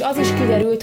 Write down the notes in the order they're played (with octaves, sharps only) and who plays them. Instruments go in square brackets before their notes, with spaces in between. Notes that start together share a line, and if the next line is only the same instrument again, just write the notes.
[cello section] G2 D#3 G3 F#4 G#4